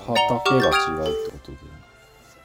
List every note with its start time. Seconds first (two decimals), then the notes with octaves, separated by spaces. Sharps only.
0.16 D5 F#5 A#5 C#7 F7 G7
0.46 G4 F#5 C#6 D6 F6 E7
0.60 C#6 G6 A6
0.72 G5 D#6 F6 G#6 D7 F7
1.06 A4